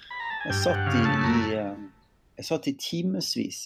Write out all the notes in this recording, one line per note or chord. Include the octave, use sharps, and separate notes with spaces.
B5
A#5
A5
G#5
G2 G5
G5
G2
F#5
C#3 F5
A3 A5
F#2 A#5